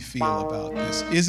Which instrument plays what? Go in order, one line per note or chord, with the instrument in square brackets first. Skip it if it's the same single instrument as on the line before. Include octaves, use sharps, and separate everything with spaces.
[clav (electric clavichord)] D#3
[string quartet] A3 D#4